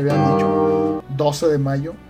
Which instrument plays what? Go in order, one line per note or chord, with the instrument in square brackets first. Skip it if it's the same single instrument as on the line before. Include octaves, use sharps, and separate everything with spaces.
[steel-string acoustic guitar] G2 G4 [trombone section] D#3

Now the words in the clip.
habían dicho, 12 de mayo.